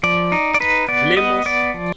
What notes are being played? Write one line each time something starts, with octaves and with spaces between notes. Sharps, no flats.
F3 D5
D#4
D5
D#4 B4
B3 D5
B3 D#5
B3 D5
F3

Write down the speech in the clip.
Hablemos